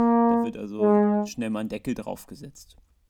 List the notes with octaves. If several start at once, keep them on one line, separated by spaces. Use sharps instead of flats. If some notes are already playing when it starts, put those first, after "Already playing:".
Already playing: A#3
G#3